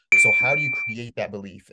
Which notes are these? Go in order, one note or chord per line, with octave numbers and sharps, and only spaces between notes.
D7